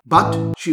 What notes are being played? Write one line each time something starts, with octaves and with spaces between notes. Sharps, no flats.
A2 E3 A3 C#4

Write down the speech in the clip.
But she